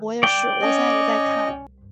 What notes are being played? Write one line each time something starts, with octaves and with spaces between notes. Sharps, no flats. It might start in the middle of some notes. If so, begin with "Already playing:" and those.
D5 G5
C#4 D#5